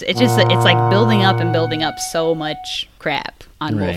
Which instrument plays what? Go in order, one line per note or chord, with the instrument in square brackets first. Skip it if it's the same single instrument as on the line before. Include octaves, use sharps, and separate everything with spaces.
[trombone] A#2 [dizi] F#5